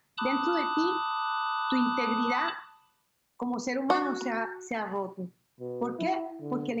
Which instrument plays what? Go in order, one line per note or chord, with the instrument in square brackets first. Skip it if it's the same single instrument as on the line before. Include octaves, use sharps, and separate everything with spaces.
[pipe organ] A5 B5 D6 D#6 F#6
[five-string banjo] F#4
[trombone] B2
E4
D3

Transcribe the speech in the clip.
dentro de ti tu integridad como ser humano se ha, se ha roto. ¿Por qué? Porque la